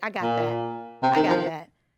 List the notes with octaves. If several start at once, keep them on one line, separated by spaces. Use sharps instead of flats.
A#2
C3
D#3
F3